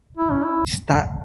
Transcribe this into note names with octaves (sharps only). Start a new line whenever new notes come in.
E4
C#4
E4